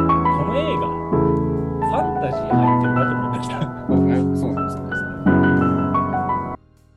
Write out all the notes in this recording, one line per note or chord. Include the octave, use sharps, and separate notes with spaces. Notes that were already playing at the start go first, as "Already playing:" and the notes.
Already playing: E2 E3 C#4 E4 E6
C#6
B5
E2 C#3 A3 E4
A5
F#5
F#5
E5
B2 B3 E4 F#5
A5
B5
F#6
E6
F#6
F#2 C#3 F#3
E6
F#6
F#2 C#3 F#3 B3 E4 F#6
F#6
E6
E6
C#6
F#5
B5